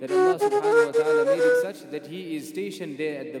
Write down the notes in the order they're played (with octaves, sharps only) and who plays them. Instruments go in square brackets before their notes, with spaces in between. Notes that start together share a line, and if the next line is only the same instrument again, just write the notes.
[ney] F#4
G#4
G#4
G#4
A#4
A#4
A#4
C#5
B4